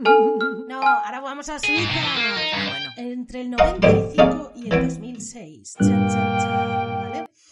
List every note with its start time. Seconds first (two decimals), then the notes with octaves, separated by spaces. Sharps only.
0.05 A4 G#5 F6
0.41 F6
0.82 G#5 F6
1.64 G#4
1.76 G#2
1.89 C3
2.03 E3
2.16 A#3
2.37 D#4
2.53 G2
2.68 G5
3.58 D#5 F5 F#5 A#5 C6 C#6
3.82 A#1 G#2 B2 D3 G4 C6
4.18 C#4 D#4 G#4 D5 F5
4.71 E3 B3 C4
5.80 G2 A#2 A#3 G5 F#6